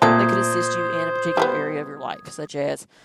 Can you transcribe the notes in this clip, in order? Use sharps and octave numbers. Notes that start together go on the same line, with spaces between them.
A#2 A3 C4 A4 C5 D#6 G#6
G3 A3 B3